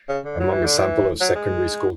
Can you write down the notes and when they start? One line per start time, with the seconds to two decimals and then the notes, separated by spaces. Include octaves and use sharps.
0.09 C#3
0.25 D3
0.40 F#3
0.52 E3
0.65 D3
0.78 E3
1.21 F#3
1.35 G#3